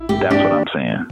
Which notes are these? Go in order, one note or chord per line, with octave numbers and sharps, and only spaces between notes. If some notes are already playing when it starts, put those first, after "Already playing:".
Already playing: E4
G4
D4 G4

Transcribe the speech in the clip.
That's what I'm saying.